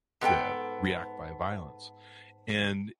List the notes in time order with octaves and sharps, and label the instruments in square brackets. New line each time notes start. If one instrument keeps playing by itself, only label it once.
[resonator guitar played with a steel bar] G#2 B3 A4 G5